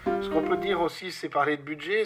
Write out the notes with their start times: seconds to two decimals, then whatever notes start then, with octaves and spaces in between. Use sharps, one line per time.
0.06 G3 F4
0.31 D#4
0.43 F4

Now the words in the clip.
ce qu'on peut dire aussi, c'est parler de budget.